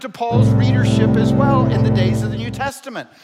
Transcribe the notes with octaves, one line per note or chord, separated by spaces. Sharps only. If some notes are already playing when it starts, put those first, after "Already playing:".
C2 A2